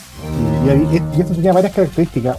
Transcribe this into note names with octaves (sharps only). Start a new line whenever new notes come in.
D#2